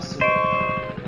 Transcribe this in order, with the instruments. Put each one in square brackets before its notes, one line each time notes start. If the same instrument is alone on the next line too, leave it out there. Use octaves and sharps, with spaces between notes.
[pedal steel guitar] C5 [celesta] D#5 D7 [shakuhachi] C#6